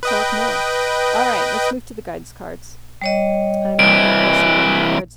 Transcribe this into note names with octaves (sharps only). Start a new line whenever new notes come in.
B4 D#5 G5
G3 C#5 D#5
C2 E3 D7